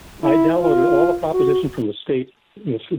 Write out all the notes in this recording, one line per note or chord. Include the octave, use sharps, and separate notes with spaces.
E4
F4
F#4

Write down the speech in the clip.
I downloaded all the propositions from the state, the